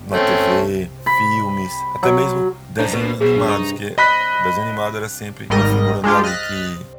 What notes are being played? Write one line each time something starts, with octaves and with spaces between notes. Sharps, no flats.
A3 C4 C#4
B5
F#3
F3 D4 D#4 C5
B2 B4
B1 B2 G#4 E5
G2
D#4 D#5 C#6 D#6
D#5 B5 F#6 B6
G#1 G#2 G3 A#4 D#5 A#6
G#3 D4 F4 G4
D#5 F6 F#6 A6 B6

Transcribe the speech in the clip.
na TV, filmes, até mesmo desenhos animados, que o desenho animado era sempre configurando ali que